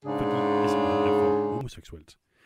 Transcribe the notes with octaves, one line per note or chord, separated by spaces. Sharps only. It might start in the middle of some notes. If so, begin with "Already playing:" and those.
G#2 C#3 D4 G#4